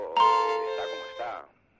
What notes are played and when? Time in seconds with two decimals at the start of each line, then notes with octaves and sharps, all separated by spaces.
0.17 A4 F5 A#5 C6
0.66 C5